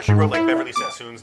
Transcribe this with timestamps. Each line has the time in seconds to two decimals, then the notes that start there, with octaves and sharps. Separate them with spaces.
0.08 G#2
0.34 E4
0.76 D6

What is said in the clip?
she wrote like Beverly Sassoon's